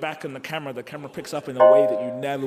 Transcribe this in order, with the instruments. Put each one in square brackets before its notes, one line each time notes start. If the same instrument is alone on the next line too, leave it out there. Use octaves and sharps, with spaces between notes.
[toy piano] C5 D#5 G5 A#5 C6